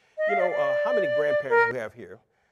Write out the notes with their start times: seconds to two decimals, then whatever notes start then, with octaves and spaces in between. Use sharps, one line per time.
0.18 D#5
0.29 F5
0.40 D5
0.51 D5
1.50 A#4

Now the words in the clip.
You know, uh, how many grandparents we have here?